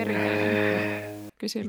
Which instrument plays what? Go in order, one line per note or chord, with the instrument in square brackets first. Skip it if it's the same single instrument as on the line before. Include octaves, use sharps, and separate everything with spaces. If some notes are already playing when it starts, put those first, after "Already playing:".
Already playing: [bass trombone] G#2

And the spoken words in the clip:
Perinteinen kysymys.